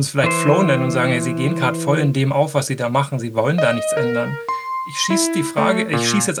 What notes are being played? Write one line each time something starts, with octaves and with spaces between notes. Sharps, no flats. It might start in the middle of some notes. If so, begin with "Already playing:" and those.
E3 C5
D#5
A#4
C6
E4
A3
A#2